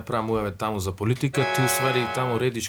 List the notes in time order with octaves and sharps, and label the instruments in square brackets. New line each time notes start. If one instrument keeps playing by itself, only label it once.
[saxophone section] A#2 C#3 F#3 [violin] E5 G#5